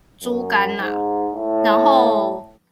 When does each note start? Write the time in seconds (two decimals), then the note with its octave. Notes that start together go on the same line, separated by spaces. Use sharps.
0.23 F#2
0.78 G#2
1.34 A2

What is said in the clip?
猪肝啦，然后